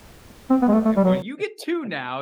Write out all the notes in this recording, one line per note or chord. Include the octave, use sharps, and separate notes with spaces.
C4
B3
G#3
A3
A3
G3
F#3